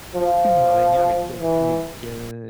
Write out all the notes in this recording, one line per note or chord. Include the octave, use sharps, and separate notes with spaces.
F3
E3